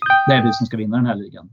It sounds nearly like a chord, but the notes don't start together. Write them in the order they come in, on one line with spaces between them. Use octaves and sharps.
D#6 G6 G5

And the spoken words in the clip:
det är vi som ska vinna den här ligan.